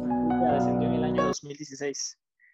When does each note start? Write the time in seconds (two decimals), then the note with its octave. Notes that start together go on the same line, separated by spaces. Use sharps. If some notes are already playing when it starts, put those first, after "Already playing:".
Already playing: B1 B2 F#3 B3 D4
0.10 G#5
0.30 F#5
0.49 B1 B2 F#3 B3 D4 F5
1.18 C#5